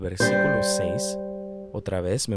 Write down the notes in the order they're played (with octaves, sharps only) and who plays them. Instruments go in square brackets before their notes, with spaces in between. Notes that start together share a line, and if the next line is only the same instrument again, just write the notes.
[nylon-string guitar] G3 C5